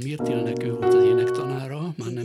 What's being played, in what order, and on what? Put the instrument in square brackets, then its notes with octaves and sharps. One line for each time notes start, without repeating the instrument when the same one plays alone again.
[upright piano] B2 A#3 D4
F#4